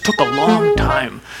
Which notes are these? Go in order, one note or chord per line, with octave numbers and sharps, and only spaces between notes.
A#6
G#4
G#4
A3
G#4
A1
D#4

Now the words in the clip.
Took a long time,